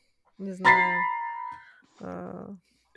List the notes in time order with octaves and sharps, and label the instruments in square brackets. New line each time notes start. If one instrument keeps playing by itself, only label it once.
[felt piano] A#5 B5 A6 B6 C7